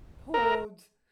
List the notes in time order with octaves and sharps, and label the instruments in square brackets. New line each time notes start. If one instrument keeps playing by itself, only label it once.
[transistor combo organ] A#4